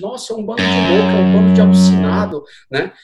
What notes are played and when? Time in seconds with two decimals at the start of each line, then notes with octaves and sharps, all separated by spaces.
0.59 F#2
0.85 F#3